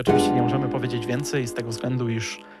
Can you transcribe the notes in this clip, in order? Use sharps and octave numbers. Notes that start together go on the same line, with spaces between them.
G3 G#3 B3 D4 F4 F#5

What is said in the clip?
Oczywiście nie możemy powiedzieć więcej z tego względu, iż